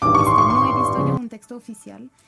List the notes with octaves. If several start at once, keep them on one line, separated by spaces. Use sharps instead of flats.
A1 G2 D#3 G3 D6
C#6
C6
C#6
C6
C#3 F3